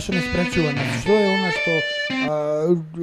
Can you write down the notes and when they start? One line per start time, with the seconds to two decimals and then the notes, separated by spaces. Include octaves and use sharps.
0.12 B3
0.53 B3
0.76 A#2 C#3
1.06 A4
1.56 D5
2.10 C4